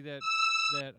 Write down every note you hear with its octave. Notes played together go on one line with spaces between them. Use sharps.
E6